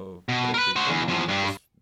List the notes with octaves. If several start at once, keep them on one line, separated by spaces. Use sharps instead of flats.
B2
A#4 B4
F#4 C5
E2
E2 F3
G2 G3